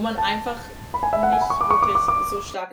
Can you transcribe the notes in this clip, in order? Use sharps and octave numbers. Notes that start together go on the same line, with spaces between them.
A5
B5
G#5
E5
F#5
G#5
B5
C#6
D6
C#6
D6
D6
D6